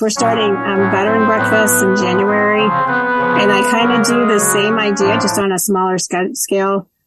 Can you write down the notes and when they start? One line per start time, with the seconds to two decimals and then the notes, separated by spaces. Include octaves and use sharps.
0.16 A#2 F#3 C#4 C#5
0.76 A2 F#3
1.06 C4 C5
1.37 A2 F#3 B3 B4
1.98 A2 F3
2.28 C4 C5
2.58 C#3 F3 C4 C5
2.88 B3 B4
3.18 C#3 F3
3.79 C#3 F#3 A#3 A#4
4.09 G#3 G#4
4.38 C#3 F#3 F#4
4.70 C#4
4.99 A2 F3 D4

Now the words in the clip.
We're starting um, veteran breakfast in January, and I kind of do the same idea, just on a smaller sca- scale,